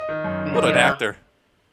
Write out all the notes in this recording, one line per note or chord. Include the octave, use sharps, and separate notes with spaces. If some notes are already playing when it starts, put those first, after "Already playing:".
Already playing: D#5
D#3
F#2
D#3
F#2 D#5
D#3